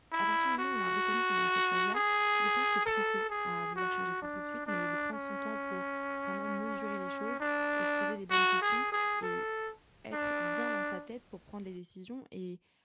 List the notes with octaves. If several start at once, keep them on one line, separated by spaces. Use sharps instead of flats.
E4
F#4
G#4
A4
G#4
F#4
D4
D4
C#4
D4
F#4
G#4
G#4
A4
D4